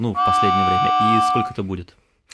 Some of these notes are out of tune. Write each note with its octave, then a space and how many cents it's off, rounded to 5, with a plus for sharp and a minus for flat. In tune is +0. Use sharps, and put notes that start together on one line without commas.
F#5 +0 D6 +0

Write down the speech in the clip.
ну, в последнее время, и сколько это будет?